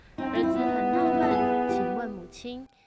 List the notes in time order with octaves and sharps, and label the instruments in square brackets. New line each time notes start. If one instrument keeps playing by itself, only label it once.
[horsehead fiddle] C4 [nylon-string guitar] D#4
[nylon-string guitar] F4
E4
[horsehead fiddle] B3
[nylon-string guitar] D#4
F4
E4
D#4
E4
A4
G#4
G4